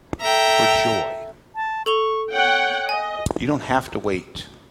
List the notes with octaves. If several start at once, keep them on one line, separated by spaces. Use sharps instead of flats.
A4 E5 G5 A#5
A5
A4 C#6 F7 G7
C#5 F#5 G5
D#5 G#5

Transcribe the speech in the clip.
for joy. You don't have to wait